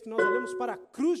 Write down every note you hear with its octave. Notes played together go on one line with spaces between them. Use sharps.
F#4 C#5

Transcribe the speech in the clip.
que nós olhamos para a cruz